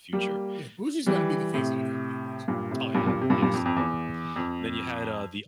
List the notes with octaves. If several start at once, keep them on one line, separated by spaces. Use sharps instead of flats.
G3 A#3
E3 G3
A2 C3
G2 A#2
A2 C3
G2 A#2
G2 A#2
C3
G2 A#2
G2 A#2
F2
F2
E2
F2